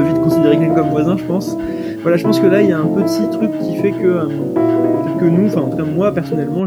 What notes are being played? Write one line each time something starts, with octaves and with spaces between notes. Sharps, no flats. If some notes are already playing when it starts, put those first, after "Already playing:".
Already playing: E2 E4
C3 D#3 G3
A2 E4
F3 A#3 D4
E4
E2 D#4 F4
C3 F3 A#3 D4
B2 D#4
G3 A#3 D4
G2 E4
D#3 F#3 B3 D4
A2
E3 A3 C#4
C3 E4
D#3 G3
G#2 D#4
F3 A3 C4
A2 E4
F#3 A#3 D4
D3 D#4
F3 G#3 C4
B2 E4
F#3 A3 D4
A2
F#3 B3 D4
A#2 E4 F#4
G3 B3
D#4
C#3 E4
F3 G#3 C#4
B2 D#4
G3 A#3 C#4
F2
C#3 F#3
C#3
F#3 A#3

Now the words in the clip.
vite considérer quelqu'un comme voisin, je pense. Voilà, je pense que là, il y a un petit truc qui fait que euh, peut-être que nous, enfin en tout cas moi personnellement,